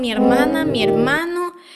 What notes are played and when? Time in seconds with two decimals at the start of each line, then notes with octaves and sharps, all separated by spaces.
0.14 G#3 B3 C4
0.44 C#4
0.62 A2 C3 D#3
0.77 A#2 D#3 G4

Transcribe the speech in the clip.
mi hermana, mi hermano,